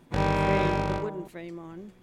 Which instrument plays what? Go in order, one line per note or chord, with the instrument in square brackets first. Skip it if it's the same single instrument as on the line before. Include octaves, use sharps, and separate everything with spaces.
[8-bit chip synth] G1 [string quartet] D#3 G3